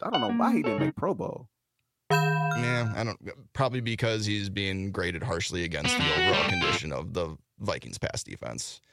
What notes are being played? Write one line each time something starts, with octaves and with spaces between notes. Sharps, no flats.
F#5
A#3
A4 C#5
C#3 D#4
D#3 F5 B5 G6 E7
F6
B3
D3
F#4
G3 A3
G5
F4 A4